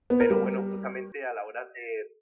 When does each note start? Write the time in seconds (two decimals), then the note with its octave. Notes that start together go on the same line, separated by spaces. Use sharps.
0.10 B3
0.20 A#4
0.30 G3